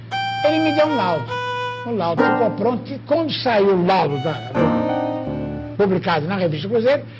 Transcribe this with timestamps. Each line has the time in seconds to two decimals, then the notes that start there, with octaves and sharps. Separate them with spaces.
0.11 G5
0.89 A#4
1.28 B4
2.17 B3 C4 D4 A#4 C5
4.11 F#5
4.55 F2 A#2 A#3 C4 D4 D#4 C5 D5
4.89 F#5 G5
5.27 D2 D4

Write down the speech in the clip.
ele me deu um laudo. O laudo ficou pronto e quando saiu o laudo da, do, publicado na revista Cruzeiro,